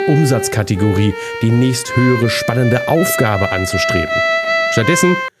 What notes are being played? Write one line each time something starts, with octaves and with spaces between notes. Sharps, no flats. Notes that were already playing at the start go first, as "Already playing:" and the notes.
Already playing: G4
A4
A#4
A#4
C5
D5
D5
E5
E5
E5
E5
E5
C5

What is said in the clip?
Umsatzkategorie, die nächsthöhere spannende Aufgabe anzustreben. Stattdessen